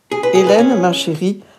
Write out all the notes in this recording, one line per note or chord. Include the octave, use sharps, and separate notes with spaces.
G#4
B4
G#4
B4
C#4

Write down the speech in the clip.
Hélène, ma chérie,